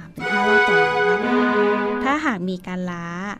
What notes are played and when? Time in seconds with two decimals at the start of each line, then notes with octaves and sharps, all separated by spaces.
0.22 G#4 B4 F#5
1.20 G#3 B3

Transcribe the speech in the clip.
3-5 รอบต่อวันได้ค่ะ ถ้าหากมีการล้า